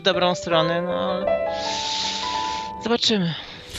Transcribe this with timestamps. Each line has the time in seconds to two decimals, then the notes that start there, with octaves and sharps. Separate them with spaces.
0.14 D5
0.51 C5
0.89 C5
1.09 D5
1.21 D5
1.27 E5
1.46 G#5
1.65 A5
1.85 A5
2.04 A5
2.23 B5
2.34 A5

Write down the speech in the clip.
dobrą stronę, no ale zobaczymy.